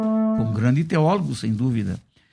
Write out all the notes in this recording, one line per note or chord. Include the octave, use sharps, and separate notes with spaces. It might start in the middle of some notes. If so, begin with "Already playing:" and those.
Already playing: A3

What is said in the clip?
Foi um grande teólogo, sem dúvida.